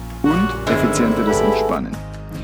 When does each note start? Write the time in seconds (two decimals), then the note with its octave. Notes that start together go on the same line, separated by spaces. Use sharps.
0.25 A#2 C#3 G3 F#4
0.67 F#2 D3 D#3 G#3 C4 E4
1.27 A3 B3 G4 G#4 B5